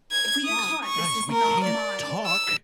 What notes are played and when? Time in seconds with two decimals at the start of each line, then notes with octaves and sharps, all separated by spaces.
0.11 G#6
0.44 D#6
0.85 C#6
1.32 A#4
1.64 D5
2.26 E6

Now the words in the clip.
if we get No. caught, this Guys, is we not can't mine. talk.